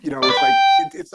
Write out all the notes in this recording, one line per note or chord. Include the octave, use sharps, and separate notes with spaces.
D5
B4
G5